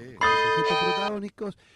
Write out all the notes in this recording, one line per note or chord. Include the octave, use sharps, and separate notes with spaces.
A4 D#5 B5 D#6 G6 A6 C7
D#5 G5